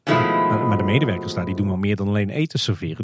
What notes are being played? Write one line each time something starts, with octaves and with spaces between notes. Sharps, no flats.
B2 D#3 F3 G#3 A3 E4